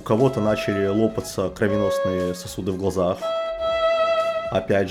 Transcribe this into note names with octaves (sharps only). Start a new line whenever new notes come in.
E5
C#5
E5
E5